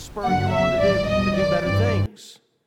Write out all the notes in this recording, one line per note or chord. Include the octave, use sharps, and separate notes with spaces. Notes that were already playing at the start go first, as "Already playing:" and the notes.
G2 D3 F#3 A#3 F#5
E2 C#3 F#3 E5
A1 G#2 D#3 F#3 D5
E2 B2 G3 D#5
F#2 D#3 F#3 D5
G#1 G2 E3 G3 C4 D5